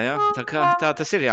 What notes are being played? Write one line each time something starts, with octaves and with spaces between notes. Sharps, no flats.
G#4
F4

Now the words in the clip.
Ja? Tā, kā, tā tas ir.